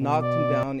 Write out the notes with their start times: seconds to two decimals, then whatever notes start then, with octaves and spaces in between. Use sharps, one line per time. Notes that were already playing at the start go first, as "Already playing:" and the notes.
Already playing: B2
0.21 D5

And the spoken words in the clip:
knocked him down